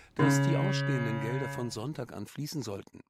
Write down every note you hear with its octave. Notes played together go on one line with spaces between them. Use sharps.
C#3